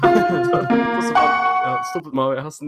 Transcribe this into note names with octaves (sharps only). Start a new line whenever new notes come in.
F4
A#3
F#5 C#6